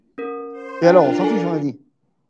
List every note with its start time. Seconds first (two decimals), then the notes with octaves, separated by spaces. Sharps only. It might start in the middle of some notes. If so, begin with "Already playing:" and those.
0.18 C#4 A#4
0.52 C5
0.82 D4 E4 F4 A#4 G5 F#6
1.21 A4 G#5